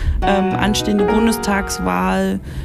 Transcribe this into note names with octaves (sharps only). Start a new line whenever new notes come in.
F#3 F#4
B2
D#4
G#4
A#3 A#4
F#3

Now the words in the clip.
ähm, anstehende Bundestagswahl.